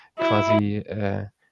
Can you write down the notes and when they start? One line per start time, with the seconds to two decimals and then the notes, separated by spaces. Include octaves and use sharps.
0.19 E4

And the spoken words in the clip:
quasi äh,